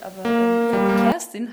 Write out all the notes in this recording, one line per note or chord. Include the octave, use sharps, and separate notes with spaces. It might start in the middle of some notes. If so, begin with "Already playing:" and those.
A#3
G3
A#3